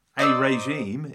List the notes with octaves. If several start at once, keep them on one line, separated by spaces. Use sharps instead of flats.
D#4 C5 D5 E6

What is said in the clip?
a regime,